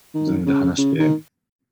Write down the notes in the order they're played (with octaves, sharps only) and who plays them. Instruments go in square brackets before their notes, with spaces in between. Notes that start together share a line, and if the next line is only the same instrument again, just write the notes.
[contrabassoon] D#3
C#3
C#3
D#3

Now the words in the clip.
う、ズームで話して、